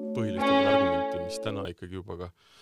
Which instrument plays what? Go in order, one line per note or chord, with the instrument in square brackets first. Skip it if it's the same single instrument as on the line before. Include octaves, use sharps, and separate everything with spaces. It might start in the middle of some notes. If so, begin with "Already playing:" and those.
Already playing: [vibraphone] A3 D4 F#4 C#5
[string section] C#4 [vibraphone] E4 A4 C#5
[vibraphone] C#4 E4 B4